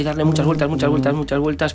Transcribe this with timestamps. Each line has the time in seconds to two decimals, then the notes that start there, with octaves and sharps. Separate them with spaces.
0.25 D#3
0.74 C3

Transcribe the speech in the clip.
y darle muchas vueltas, muchas vueltas, muchas vueltas